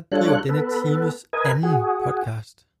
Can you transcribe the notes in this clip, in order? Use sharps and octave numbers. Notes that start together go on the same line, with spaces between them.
G3 D4 F4 A4 C#5 F#6
B3 A4 B4
A#4 B4 D#5 G#5
F#4 G#4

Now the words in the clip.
driver denne times anden podcast,